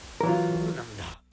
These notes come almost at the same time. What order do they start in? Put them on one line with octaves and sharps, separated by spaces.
A#4 E3 F#3 F4